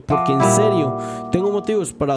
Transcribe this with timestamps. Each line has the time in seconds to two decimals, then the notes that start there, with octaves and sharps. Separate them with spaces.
0.10 F3 E5 F#5 D6
0.40 A#2 G3 E4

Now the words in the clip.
porque en serio tengo motivos para